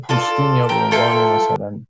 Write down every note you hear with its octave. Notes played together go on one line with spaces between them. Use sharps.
F4 A4 D5
A#4 G5
F4 A4 E5 G5